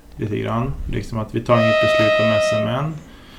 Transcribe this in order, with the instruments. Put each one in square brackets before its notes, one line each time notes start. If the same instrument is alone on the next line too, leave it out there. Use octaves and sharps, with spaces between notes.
[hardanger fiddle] D#5 E5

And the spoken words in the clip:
lite grann. Liksom att vi tar inget beslut om SMN.